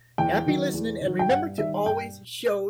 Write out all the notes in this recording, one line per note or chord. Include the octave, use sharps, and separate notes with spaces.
E2 G5
D#3 F#3
E2
D#3
F#3
G5
G2 F#5
D#3 G3 E5
G2 G5